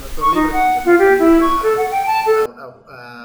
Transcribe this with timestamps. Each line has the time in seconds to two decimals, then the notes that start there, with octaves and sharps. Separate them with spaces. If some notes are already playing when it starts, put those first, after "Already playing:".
0.21 C#6
0.35 D#4
0.52 F#5
0.86 F4
0.99 G4
1.19 E4
1.41 C#6
1.63 A4
1.77 F#5
1.91 G5
2.06 A5
2.26 A4